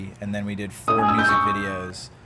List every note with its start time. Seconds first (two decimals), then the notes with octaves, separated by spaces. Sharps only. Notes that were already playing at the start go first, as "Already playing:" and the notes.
0.88 D#6
0.98 G#5
1.08 E6
1.18 G6
1.29 C#6